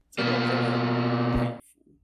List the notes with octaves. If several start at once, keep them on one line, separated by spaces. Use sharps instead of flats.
B2 A#3